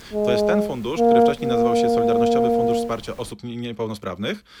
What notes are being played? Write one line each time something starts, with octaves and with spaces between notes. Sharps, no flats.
G#3
A#3
A#3